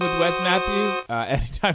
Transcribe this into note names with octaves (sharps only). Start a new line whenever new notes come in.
F#4 C5 D#6